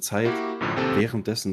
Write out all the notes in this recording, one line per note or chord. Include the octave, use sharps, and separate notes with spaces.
A#3 E4 F#4 G4
A1 F#2 A2 D3 F3
D#2 C3 C4 A4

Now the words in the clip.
Zeit währenddessen